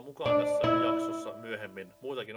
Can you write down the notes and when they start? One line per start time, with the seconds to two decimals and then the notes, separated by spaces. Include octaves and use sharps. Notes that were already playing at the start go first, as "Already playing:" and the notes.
0.26 D4
0.64 E4